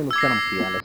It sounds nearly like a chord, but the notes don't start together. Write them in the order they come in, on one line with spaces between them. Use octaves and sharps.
E6 G#6 D6 C7 A#6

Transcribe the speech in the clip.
inuu sanamku yaalay.